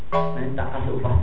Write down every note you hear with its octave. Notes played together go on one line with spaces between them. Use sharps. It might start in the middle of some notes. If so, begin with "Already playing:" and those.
E3 G#4 D5 E5 G5 B5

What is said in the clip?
nanti tak kasih upah